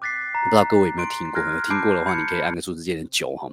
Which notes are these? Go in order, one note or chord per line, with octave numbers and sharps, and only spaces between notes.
D6 F#6 A6 B6 C7
A#5
C6 D7
F6 F#6 G#6 A#6
A5 B5 D6 G6 C7 D7
B5 G6 G#6 C#7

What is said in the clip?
不知道各位有没有听过？有听过的话，你可以按个数字键的九哈